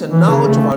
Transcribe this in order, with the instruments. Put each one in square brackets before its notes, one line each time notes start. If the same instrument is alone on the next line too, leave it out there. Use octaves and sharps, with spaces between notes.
[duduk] E3
C#3
A3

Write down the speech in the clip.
and knowledge of our